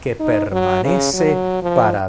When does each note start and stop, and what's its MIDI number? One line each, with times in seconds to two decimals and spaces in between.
0.20 0.44 63
0.52 0.81 54
0.84 1.12 49
1.13 1.59 54
1.63 1.91 53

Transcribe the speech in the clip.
que permanece para